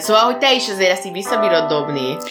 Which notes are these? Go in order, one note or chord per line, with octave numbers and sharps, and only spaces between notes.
C3
B3 D4 E5